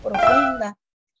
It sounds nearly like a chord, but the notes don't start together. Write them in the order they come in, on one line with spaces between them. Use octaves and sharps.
G5 F5 E5 E6 F#6